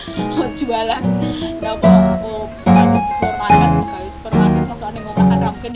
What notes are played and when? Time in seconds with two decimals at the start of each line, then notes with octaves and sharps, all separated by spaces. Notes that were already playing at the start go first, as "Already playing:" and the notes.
0.07 E4
0.17 B2 G#3 B3 D#4
1.01 A#2 F#3 B3
1.22 D#4
1.41 E4
1.62 D#5
1.83 D#2 D#3 F#3 A#3 E5
2.66 G#2 F#3 A#3 F#5
2.75 G#5
2.84 F#5
2.95 G#5
3.22 F#5
3.49 E2 C#3 E3 G#3 B3 G#5
4.32 D#2 D#3 F#3 A#3
5.16 E2 C#3 F#3 F#5